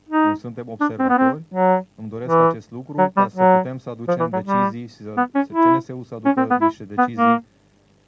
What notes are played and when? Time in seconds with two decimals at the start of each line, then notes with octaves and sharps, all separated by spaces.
0.09 D#4
0.81 D4
0.99 C4
1.09 B3
1.18 C4
1.54 F#3
2.26 E3
2.98 F#3
3.17 G3
3.36 F#3
4.08 F3
4.19 E3
4.33 F#3
4.45 G3
5.17 B3
5.35 C#4
5.53 E4
6.25 C#4
6.37 C4
6.50 B3
6.61 E4
6.98 B3
7.17 A#3